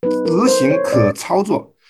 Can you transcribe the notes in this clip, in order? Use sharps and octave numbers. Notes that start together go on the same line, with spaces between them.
F#3 B3 D#4 B4
A#4
C5
C#5
D5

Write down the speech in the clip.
执行、可操作。